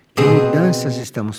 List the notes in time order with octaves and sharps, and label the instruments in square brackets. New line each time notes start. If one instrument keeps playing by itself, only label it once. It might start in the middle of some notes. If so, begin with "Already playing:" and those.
[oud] B2 C4 G#4